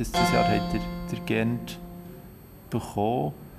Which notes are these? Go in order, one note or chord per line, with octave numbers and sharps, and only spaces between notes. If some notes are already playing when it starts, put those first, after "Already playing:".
F3 F4